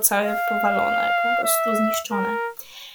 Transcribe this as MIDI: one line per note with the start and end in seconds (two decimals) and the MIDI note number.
0.21 1.43 77
1.44 2.00 76
2.12 2.50 70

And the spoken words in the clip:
całe powalone, po prostu zniszczone.